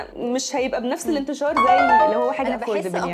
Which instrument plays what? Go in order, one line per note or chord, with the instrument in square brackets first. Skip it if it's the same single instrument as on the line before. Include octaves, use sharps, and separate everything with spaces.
[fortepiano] C#6
F#5
F5
A5
D#5